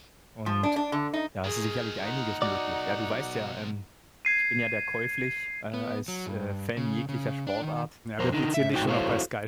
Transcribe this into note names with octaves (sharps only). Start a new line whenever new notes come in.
F3
D4
D4
D3
D#4
A#2 D#3 G#4
D#4 F#5
B1 F#4 D5
G#6 C7 D#7
B3
F#3
G2
C#3
C#3
D4
D#3
F2 A#4 C5
D3 D#4
E5
D#4 F#4 G5
E4 F#4 A4 C5 C#5 F5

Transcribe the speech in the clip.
und da ist sicherlich einiges möglich. Ja, du weißt ja, ähm, ich bin ja der käuflich äh, als äh, Fan jeglicher Sportart. Ja, wir platzieren dich äh, schon auch bei Sky